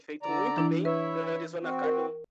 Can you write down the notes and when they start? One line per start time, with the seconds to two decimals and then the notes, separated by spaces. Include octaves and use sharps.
0.23 D3 D5 A#5
0.57 E3 D4 E4
0.85 E4 B4 C#5 E5
1.62 C4 F#4
1.84 A#4